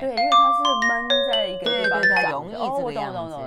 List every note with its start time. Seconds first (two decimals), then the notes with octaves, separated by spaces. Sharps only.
0.17 F5
0.32 D6
0.65 C6
0.82 A#6
1.10 C#5
1.33 F#7
1.66 B4
1.84 G6
2.03 A6
2.17 G#5